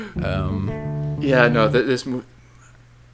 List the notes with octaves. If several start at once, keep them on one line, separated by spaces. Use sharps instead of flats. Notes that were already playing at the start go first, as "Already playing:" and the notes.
D2 F3
G3
D2 A3
A3
D3
D3
D2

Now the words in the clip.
Um, yeah, no, th- this movie.